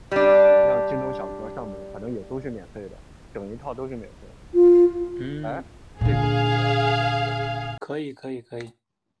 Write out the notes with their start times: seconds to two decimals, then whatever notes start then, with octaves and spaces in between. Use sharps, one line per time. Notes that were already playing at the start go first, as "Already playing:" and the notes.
0.12 G3 D4
4.54 F4
6.01 A#2 D3 G#4 F5